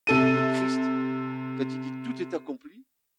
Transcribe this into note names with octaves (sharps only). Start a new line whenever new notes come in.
C3 A4 D#7